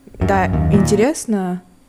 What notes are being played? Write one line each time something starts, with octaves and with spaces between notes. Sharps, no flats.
F#2
D#2
A#2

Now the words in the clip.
да, интересно